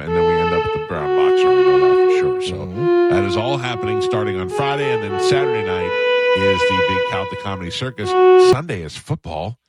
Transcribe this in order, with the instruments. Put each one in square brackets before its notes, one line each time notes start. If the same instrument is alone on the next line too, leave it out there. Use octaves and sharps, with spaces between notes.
[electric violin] A4
F#4
F4
F#4
G#4
A4
F#4
A4
B4
F#4